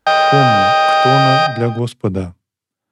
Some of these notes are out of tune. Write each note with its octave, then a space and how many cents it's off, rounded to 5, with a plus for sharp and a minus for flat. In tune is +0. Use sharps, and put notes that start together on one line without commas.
D#5 +0 G5 +10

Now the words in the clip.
помни, кто она для Господа.